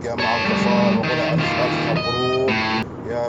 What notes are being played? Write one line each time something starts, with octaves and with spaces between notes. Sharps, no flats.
C#5 A5
G3 A3
D#3
D#3 F4
D#5
A2